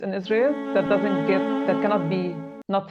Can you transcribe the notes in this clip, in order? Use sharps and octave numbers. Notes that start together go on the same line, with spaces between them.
A3 C#4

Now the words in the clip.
in Israel that doesn't get, that cannot be not